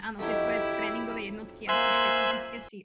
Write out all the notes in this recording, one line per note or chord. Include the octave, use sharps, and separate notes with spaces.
F2 F#3 D#4 E4 G4
A#3 C5 E5 G#5 C6 F#6